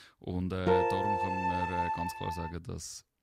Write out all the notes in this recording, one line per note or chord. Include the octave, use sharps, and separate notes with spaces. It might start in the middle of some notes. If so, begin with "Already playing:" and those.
F4 A#4 C5 A5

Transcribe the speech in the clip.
Und äh, darum können wir äh, ganz klar sagen, dass